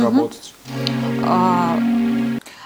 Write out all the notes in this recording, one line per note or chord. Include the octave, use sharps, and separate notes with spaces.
C3 A#3 C#4